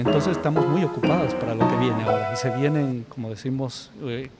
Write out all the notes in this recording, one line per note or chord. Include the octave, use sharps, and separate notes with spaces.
E2 D#3 G#3 C#5 E5 F7
F3 F4 G#4 B5 E6
E2 D#3 F#3 C4 D7 F7
C2 B2 F#3 D#4 A5 C#6
B4 E5 F#5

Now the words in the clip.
Entonces estamos muy ocupados para lo que viene ahora y se vienen, como decimos, eh,